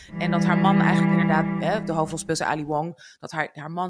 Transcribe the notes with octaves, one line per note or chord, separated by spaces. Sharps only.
E3 G3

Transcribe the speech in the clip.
En dat haar man eigenlijk inderdaad, hè, de ze Ali Wong, dat haar, haar man